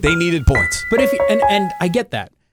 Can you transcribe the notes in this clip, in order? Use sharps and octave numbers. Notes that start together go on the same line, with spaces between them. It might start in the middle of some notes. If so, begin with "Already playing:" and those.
F6
B6
C#5
C#5
G#5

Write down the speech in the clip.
They needed points. But if and and I get that.